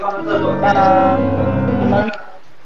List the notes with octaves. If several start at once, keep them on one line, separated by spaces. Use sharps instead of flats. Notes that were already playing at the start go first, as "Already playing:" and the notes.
D3 E4
G1 D#4
G2 D4
G1 D4
E3 C#4
G1
C4
G2
G1 B3
C2 C4
C2
B2 B3
B2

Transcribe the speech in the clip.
啊，我们